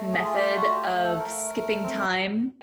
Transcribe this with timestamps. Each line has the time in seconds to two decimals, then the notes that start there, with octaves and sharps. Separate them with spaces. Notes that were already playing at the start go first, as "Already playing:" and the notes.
Already playing: A3
0.13 G#4
0.24 F4
0.34 G4
0.56 A3 F#4
0.72 G4
0.88 A3
1.04 A4
1.19 A3 A#4
1.51 A3
1.83 C4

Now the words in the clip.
method of skipping time.